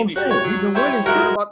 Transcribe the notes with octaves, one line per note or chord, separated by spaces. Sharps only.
F#4 G4
C#5
F#3
E4 G4 C5 C#5
G#3 E4 F#4 A#4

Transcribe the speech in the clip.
I'm saying. He been winning What since. about